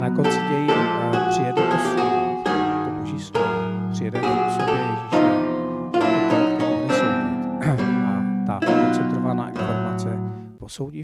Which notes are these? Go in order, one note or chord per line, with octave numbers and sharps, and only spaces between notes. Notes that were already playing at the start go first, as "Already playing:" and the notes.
Already playing: B2 F#3
G4 A4
A#2 F3 G#3 G4 A4
F#4 G#4
E2 C3 F3 A4
G#4
G4
F#4 G#4
G2 D#3 G3 F#4 G#4
A2 F#3 G#4 A#4
G4
A#2 F#3 F#4 G#4
G#4
G4 A4
E2 C3 F3 D#4 F4
F4
A#2 F#3 D4 E4
C#4 D#4
C#4 D#4
E2 B2 G3 C4 D4
B2 G3
E4
B2 F#3 D#4 F4
A2 F#3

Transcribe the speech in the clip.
na konci dějin eh, přijede to slovo, to boží slovo, přijede v osobě Ježíše jako ten, který bude soudit a ta koncentrovaná informace posoudí